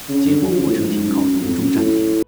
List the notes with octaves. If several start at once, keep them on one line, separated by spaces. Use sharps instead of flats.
C#3
D3
F#3
F3
C#3
A2
G#2
F#2
F#2
F2
F#2
A2